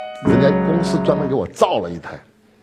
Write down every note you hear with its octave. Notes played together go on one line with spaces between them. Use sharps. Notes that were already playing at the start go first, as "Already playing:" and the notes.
Already playing: D#5 F#5
C#2 C#3 F#3
E5
D#5